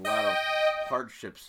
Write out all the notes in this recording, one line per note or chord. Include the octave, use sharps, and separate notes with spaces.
D#5 G5